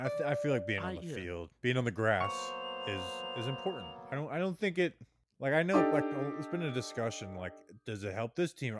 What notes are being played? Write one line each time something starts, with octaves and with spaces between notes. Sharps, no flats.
D5
F#3 A#3 B3 C5 C#6 F7
D4 D#4 G4 A4 D6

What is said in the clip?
I th- I feel like being on the field, being on the grass is is important. I don't I don't think it like I know like oh, it's been a discussion like does it help this team?